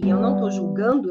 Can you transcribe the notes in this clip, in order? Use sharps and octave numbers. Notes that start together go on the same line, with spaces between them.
G3 B3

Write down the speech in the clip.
e eu não estou julgando,